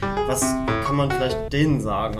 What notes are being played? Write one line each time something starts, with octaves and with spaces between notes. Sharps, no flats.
G3
G#4
C3
A2
C#6
F#4
A3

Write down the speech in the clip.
Was kann man vielleicht denen sagen?